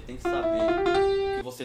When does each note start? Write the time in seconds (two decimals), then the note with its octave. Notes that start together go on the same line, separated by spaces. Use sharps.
0.25 F4
0.43 E4
0.59 E4
0.68 F4
0.77 G4
0.86 F4
0.94 G4